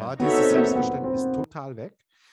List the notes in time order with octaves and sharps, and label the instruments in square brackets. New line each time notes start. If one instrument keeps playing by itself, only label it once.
[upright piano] B3 [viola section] D#4 F#4 A4 C#5 E5
[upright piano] C4
A#3
B3
B3
C4